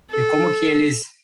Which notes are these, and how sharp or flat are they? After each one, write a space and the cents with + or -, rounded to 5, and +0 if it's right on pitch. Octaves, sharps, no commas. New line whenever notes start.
A4 -20